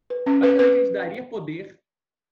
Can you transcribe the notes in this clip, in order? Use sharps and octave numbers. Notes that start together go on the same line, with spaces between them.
B4
C#4
B4
B4